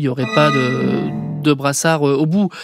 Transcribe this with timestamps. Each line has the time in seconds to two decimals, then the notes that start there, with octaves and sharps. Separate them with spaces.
0.23 A3 D#6 B6
0.73 C2 A2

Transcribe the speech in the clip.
n'y aurait pas de, de brassard au bout.